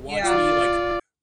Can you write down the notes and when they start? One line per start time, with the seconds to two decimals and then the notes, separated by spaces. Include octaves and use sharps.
0.23 F4 D5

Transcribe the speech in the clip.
watch Yeah. me like